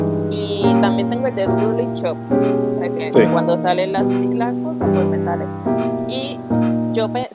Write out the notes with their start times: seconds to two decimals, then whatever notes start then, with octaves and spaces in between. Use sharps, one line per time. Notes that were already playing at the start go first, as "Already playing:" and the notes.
Already playing: G2 E3 G#3 D#4
0.61 A#2 G3 A#3 C#4 G4
1.46 A#2 A#3 E4 G4
2.30 B2 G#3 C#4 G4
3.14 E3 A#3 D#4
3.97 B2 G3 B3
4.81 G2 E3 G3
5.65 B2 A#3 E4 G4
6.50 A#2 A#3 D#4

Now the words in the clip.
Y también tengo el de Doodle Shop, o sea, que, cuando salen las, las cosas, pues me sale. Y yo